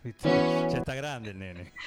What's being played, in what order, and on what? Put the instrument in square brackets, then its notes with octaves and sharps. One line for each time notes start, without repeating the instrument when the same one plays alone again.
[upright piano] E3 B3 F#4 C#5 [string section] C#4